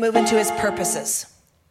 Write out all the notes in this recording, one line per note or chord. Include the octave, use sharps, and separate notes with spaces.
A3 F4 G#4 F5